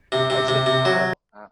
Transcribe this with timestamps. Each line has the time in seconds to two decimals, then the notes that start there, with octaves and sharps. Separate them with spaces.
0.12 C3
0.30 C3
0.48 C3
0.66 C3
0.85 F#3